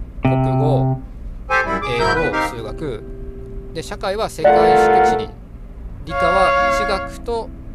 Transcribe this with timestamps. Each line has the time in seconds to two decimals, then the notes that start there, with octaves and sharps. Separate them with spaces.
0.25 C3
1.50 G4 A4 C5 G#5
1.65 F#2 G3 E4
1.82 G#4 D6
1.99 G#2 F#3 E4 A#4 G6
2.15 E2 B4
2.32 C4 D#4 G4 A#4 F5
4.44 C2 A3 F4 A#4 D5 F#5
6.12 C#5 F5